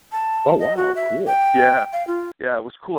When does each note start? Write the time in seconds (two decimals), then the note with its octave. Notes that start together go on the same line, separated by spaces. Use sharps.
0.12 A5
0.59 D#5
0.77 F#4
0.96 E5
1.27 G5
1.93 F5
2.07 F4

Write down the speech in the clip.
oh wow cool Yeah, yeah, it was cool.